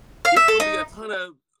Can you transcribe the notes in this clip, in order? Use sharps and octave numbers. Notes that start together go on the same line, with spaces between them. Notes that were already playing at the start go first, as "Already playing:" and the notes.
F5
E5
A4
D#4